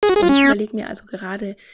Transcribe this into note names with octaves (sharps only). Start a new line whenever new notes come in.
G#4
F#4
G#4
F4
C#4